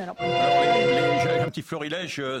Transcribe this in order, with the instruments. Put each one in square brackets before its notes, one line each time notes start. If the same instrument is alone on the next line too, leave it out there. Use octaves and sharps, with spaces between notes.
[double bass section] C3 F3 [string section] B4 F5